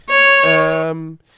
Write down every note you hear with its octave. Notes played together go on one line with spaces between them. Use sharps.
C#5